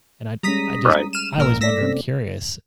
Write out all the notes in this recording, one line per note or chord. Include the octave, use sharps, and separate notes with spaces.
G3 G#3 C#4 A#5 D#6 B6
F6 D#7 E7
A#1 A#3 A#4 E6
A3 D5 E6 A#6 B6
C3 C4 C#4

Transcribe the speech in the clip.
And I, I just, right. I always wonder. I'm curious.